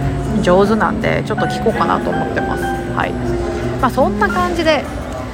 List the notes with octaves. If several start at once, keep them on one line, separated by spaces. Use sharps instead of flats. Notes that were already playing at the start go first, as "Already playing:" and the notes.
Already playing: C#3 F5
A3
A3
C#3
G#3 F#5 F#6
F4 G#5 G#6
C4 G5 G6
G5 G6
F3 F#6
G5 G6
B2
F4
B2
G#3
F6